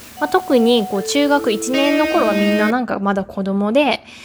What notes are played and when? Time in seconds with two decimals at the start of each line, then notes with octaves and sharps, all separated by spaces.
0.17 F#5
0.56 F#5
0.96 A4
1.34 E4
1.74 D#4 E4
2.14 A3
2.53 G#4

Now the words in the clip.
まあ、特にこう中学1年の頃はみんななんかまだ子供で、